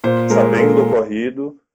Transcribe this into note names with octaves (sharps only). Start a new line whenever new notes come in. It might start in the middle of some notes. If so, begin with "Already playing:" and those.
A#2 C5
G#3 A#4
A#2 A4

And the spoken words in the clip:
sabendo do ocorrido